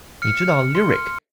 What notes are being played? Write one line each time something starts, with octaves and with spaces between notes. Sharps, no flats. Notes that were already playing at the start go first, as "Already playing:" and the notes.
F6 C#7
F6
F6
C6
F6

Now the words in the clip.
你知道 lyric